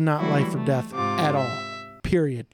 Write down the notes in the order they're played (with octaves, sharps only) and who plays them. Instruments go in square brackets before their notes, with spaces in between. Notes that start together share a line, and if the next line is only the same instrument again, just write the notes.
[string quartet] E3 F#3 G3 A3 E4 F#4
A3
G#2 C3 F4 D6
E5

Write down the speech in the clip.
not life or death at all. Period.